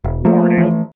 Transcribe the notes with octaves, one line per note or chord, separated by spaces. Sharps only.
E1
F3 A3 A#3
E3 A3